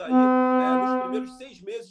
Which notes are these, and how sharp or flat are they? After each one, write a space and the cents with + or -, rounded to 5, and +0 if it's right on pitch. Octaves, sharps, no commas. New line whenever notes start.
C4 -45